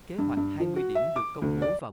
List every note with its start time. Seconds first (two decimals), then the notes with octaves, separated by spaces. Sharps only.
0.19 G2
0.37 G2
0.60 F3
0.76 F#4
0.95 E5
1.16 D6
1.42 D2
1.62 D5